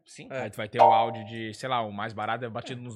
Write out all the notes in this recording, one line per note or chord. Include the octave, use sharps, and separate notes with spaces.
D5 D#5 F5 G5 A5 A#5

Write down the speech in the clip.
Sim. É. Aí tu vai ter o Audi de, sei lá, o mais barato é batido nos